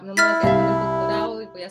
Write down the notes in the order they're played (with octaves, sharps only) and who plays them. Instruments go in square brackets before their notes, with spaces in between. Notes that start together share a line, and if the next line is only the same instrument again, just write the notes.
[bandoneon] E4 [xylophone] F6 A6 B6
[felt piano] C2 [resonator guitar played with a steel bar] E5 F5